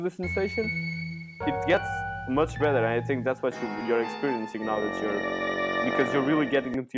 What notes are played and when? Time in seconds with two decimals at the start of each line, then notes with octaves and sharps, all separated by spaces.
0.24 F2 C#7
0.64 E3
1.40 A1 G2 A#4 C#5 F#5
1.73 G5 F#6
2.34 A#1 D3
2.56 A#2 E3 A3 G#5 A6
3.52 D#3 A3 B3 C4 F#4 G#4
4.02 A5
4.62 F#1 D5 A#6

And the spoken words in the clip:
the sensation, it gets much better. And I think that's what you you're experiencing now that you're because you're really getting into